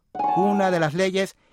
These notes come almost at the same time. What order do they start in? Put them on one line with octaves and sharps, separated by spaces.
F#5 G#5 C#6 A5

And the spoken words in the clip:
cuna de las leyes